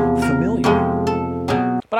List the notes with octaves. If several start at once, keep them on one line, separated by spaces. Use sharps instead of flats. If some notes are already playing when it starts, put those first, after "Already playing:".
Already playing: E2 C3 F3 G#4
A#4
F2 C3 F3 G#3
A4
B2 F#3 G#4